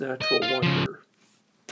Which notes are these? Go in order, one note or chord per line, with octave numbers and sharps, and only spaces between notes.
D#5
F4 F5
C#3 F3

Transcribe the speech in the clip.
natural wonder.